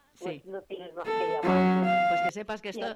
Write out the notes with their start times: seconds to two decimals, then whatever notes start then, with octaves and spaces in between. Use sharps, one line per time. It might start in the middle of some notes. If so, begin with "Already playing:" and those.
1.06 A4
1.43 F#3 C#4
1.85 F5